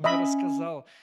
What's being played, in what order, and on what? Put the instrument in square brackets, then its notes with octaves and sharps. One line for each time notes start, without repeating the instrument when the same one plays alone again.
[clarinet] C#4 [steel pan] D#5 E5 B5